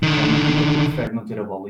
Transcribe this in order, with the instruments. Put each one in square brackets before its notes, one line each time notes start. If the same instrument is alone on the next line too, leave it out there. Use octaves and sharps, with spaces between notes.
[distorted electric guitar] D3 D#3